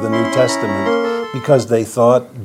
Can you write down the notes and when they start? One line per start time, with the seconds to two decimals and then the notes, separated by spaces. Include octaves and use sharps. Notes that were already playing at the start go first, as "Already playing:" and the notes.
Already playing: C#4
0.12 E4 C6
0.24 C6
0.31 C#4
0.36 B5
0.48 E4 A#5
0.68 C#4
0.85 A#3 C6
1.03 A4
1.22 A4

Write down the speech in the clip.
the New Testament because they thought